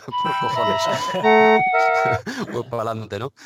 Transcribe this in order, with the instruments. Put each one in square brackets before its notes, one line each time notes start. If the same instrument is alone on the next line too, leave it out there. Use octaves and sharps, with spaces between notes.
[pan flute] B5
[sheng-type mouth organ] G5 E6
E5 A#5
[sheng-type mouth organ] A3 A#5 [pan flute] F#5
[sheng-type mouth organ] A#4 E5